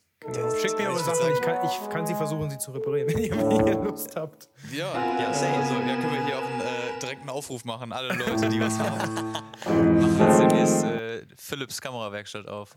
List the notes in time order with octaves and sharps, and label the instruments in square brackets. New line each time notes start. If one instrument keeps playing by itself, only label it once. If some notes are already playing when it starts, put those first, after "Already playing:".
[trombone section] A3 D#4 A4
B4
F#3 B3
G#3
[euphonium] A4
[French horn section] D#2 A2 [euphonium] D4
[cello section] B3 [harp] C4 F4 F#4 [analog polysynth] A#4 B4 E7 [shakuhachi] G#5
[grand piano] A2
F2 G#2 E3
D#3 F3 G#3 A3 C4